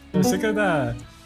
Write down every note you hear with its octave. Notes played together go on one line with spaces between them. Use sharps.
F#3
B3
D4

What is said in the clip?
Eu sei que é da,